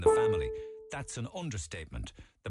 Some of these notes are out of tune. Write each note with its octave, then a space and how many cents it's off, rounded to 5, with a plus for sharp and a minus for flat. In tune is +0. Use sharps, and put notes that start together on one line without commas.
A4 -10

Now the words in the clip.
the family. That's an understatement. The